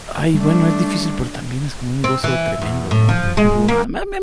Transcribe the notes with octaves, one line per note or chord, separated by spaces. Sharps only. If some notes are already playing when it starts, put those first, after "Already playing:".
G3 A3 D4
C4
E3
E2
A2
F3
G#3
A#3